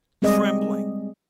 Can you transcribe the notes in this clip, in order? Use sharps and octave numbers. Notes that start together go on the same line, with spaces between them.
G3 G#3 C4 G#4 D5 D#5